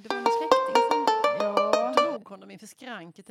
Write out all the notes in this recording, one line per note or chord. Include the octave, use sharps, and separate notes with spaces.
G4
A#4
C5
A#4
A#4
A4
D5
D#5
D5
D#5
D5